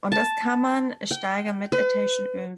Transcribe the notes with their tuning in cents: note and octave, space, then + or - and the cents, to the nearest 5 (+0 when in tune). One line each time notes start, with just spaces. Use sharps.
A5 -5
G5 -30
B4 +40